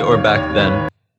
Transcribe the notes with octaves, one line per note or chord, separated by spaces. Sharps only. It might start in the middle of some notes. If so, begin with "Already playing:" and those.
Already playing: D#2 D#3 F5
D#3 C#5
D#2 C#5
D#3 B4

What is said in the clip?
or back then?